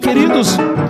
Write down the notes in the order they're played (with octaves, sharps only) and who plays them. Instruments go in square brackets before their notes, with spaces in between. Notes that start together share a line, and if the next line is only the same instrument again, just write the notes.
[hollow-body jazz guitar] F#4 C#5 D5 G#5
G3 G#3 B3 G#4
G#4 B4 C5 D#5 E5 F#5
D3 F#3 A3 B3 D4
D4 D#4 A4 D5 A5
F#2 A#2 D3 E3 A#3 D4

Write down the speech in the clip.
queridos,